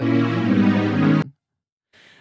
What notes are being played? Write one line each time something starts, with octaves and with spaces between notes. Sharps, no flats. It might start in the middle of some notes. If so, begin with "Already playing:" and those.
Already playing: A#2 A#3 C#4 E4
G#2 G3 B3 D#4
D#3 G#3 C#4